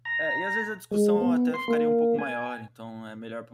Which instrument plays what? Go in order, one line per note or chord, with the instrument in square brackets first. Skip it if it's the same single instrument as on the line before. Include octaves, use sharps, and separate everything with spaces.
[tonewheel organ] A#5
G#3
B3
C6
A#3
G#5